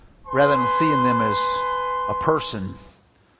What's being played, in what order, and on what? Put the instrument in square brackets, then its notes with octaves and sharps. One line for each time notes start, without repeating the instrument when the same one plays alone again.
[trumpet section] B4 G#5 C6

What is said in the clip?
rather than seeing them as a person